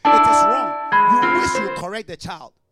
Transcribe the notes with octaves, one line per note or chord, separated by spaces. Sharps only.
D4 E4 D5 A5
G#3 B5 G#6
C4 F4
C5